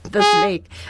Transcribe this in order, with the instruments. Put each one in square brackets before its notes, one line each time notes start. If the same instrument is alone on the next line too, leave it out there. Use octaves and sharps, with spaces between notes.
[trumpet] G#4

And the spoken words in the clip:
this lake.